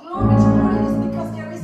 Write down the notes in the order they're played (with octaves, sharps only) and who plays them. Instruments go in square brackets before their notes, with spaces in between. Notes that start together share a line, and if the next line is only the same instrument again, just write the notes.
[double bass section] A1 A2 G#3 C#4